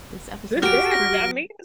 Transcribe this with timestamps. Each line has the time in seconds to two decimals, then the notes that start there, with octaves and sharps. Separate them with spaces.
0.62 F#4 G4 A#4 F6 D7
0.91 A#6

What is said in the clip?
This episode This is, is turning I mean